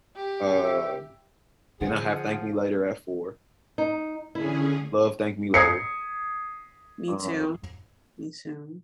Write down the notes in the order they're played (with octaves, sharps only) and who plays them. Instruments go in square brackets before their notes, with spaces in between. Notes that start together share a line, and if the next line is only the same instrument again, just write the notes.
[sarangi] G4
[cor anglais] E5
[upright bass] D3 [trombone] F3 [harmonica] G#4 [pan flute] F#5
[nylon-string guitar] D#4
[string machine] D3 C#4 G#4 [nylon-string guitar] E4
[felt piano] D#6 G#6 C7 C#7